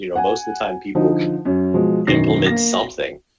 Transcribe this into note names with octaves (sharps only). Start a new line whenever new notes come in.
F#5 G#5
D3 F3 D#4
F#2 C#4
B2 F3 G#3
E1 F#2 D#3 A#6 C7
A#3 A#6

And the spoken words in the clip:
You know, most of the time people can implement something.